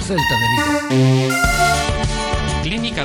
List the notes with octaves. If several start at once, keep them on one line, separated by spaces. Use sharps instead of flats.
A#5
D4
C3
F5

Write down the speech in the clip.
Celta de Vigo. Clínica